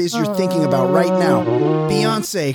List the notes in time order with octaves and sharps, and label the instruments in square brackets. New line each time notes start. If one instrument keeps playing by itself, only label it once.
[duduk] A#3
G#3
[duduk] F#3 [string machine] F#4
[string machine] D#4
F4
[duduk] A#2
B2
D3
[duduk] D#3 [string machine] F4
[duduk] D3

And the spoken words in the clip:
is you're thinking about right now. Beyonce,